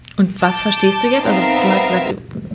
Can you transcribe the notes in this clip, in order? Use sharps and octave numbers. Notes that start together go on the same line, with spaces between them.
A5 D6 G6
B3 C4 D#4 A#4 E5 F5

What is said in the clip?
Und was verstehst du jetzt? Also du hast gesagt,